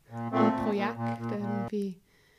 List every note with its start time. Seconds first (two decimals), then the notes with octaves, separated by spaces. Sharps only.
0.10 A#2
0.32 A#2 A3 C4
0.53 A#2
0.74 A#2
0.96 A#2
1.18 A#2
1.38 A#2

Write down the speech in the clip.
an Projekten. Ähm, bin